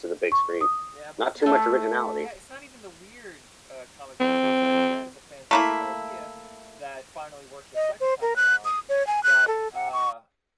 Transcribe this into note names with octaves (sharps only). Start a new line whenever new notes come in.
C#6
D#6
A3 A5
C4
A3 A#3 E4
D#5
C5
A#4
F#6
D#6
C#5
G#5
F#6
A4
F#5
C#6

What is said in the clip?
to the big screen. Yeah, Not too much originality. Yeah, it's not even the weird uh, comic books. Like Judge Dredd is a fantastic idea that finally worked the second time around, but uh,